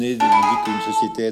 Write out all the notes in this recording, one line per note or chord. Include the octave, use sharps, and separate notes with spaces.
D4
E4
G#4
A4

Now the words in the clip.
est, on dit qu'une société